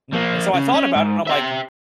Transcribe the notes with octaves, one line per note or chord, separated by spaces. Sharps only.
F3 A#3
C#3
C#4
G#2
G4 E5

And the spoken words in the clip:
Mhm. And so I thought about it and I'm like,